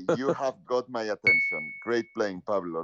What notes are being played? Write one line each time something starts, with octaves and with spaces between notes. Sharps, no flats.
C#7